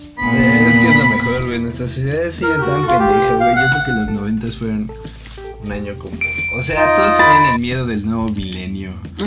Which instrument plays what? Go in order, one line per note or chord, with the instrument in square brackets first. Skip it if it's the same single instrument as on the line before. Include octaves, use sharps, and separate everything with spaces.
[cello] A#2 B3 [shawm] B5
[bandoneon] A#4
F#4
F4
G4
F5
F#5
[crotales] D7
[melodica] D#4 F4 D#5
[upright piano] B5 A6